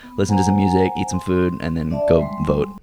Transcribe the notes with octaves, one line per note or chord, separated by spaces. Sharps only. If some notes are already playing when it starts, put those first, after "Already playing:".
B3
C5 F#5 G#5 A#5
C6
D4 D5 E5 A5
G3 G#3 C6